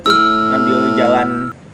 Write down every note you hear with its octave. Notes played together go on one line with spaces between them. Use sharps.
A2 E6 F6